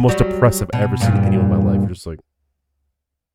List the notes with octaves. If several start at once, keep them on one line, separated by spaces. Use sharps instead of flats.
F#3 G3 F#4
B2
E2 G2 A#2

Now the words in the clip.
most depressed I've ever seen anyone in my life. You're just like,